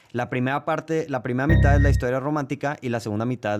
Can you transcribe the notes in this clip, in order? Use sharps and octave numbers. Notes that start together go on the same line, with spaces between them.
C2 G2 A#6